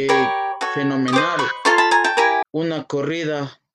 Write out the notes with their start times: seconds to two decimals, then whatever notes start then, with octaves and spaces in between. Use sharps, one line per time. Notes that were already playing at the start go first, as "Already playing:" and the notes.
0.09 G4 A#4 C#5 B5 C#6
0.61 F#4 A4 C#5
1.08 D#6
1.13 G4 C5 D#5 C6 D6
1.39 B5 C#6
1.65 F4 A4 C#5 A#5 C6
1.78 A5 B5
1.91 G#5 A#5
2.04 G5 A5
2.17 E4 G4 A#4 G#5 A#5